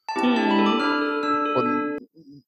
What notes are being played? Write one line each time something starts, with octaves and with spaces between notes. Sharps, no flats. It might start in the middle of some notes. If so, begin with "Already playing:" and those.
A5
C4 E4 G4
D4 A5
B5
A4
D6
D4 F6
A4
D4 E6
A4
D4